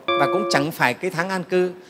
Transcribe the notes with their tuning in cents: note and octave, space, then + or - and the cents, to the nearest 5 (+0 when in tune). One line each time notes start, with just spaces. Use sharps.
F4 -10 C#5 -10 D6 +0